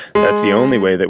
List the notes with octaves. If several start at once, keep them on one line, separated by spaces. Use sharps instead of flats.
G#3